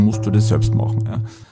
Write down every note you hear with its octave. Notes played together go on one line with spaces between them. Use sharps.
A2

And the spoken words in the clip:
musst du das selbst machen. Ja.